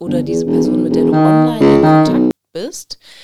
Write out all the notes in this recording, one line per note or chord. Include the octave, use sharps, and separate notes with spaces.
G1
E2
E1
B1
E1
D#3
C#2
D#3
B1